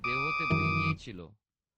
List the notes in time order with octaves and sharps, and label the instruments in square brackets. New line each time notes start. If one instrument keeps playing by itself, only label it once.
[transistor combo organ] D6 D#6
[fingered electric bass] F#2 D#3 E3